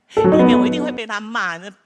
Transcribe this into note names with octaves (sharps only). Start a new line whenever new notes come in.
A4
F#3
D#4
B3